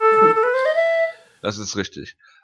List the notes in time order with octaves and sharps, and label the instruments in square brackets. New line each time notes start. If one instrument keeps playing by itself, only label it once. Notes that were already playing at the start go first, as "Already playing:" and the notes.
Already playing: [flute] A4
A4
B4
C5
D#5
E5